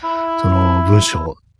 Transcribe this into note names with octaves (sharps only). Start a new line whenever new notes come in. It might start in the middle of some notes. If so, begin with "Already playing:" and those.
E4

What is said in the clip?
その文章、